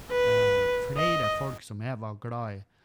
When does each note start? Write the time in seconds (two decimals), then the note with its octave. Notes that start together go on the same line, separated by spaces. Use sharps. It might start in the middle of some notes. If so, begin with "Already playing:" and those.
0.12 B4
0.97 D#5